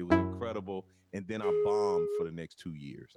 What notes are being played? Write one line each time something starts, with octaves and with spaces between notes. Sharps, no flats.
F#2 E4
G#4